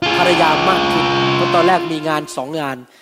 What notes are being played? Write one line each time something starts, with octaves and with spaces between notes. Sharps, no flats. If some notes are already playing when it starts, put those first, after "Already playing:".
F4 G#4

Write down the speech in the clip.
ภรรยามากขึ้นเพราะตอนแรกมีงานสองงาน